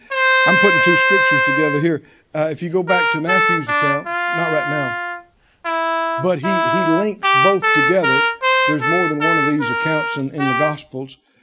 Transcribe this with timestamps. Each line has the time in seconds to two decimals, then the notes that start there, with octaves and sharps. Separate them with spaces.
0.12 C5
2.88 A#4
3.28 A4
3.68 D4
4.07 F4
5.65 E4
6.44 E4
7.23 G4
7.63 A4
8.03 A#4
8.43 C5
8.81 A4
9.21 A4
9.61 A#4
10.40 G4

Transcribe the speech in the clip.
I'm putting two scriptures together here. Uh, if you go back to Matthew's account, not right now, but he, he links both together. There's more than one of these accounts in, in the Gospels